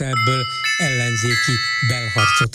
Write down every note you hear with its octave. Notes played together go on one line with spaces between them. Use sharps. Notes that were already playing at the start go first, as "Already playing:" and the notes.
E6 C7
A6 C#7 E7
G#6 A6 B6 C7
D6 D#6 F6 D#7